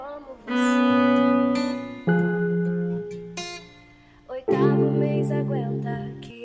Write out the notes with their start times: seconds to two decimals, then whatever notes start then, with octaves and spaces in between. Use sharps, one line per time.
0.48 B3 C#4
2.07 F3 G#4 F#6
4.48 C#3 G#3 C#4 F4 G4 A4